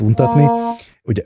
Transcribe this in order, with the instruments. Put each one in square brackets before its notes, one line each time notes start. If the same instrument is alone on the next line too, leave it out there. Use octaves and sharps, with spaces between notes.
[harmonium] A#3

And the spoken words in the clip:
untatni, Ugye